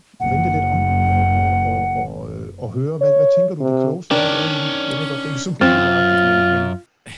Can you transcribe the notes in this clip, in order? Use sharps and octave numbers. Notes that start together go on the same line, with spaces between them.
F#1 F#5
C#5
C3
D#3 C#4 D4 D5
F#2 C4 F4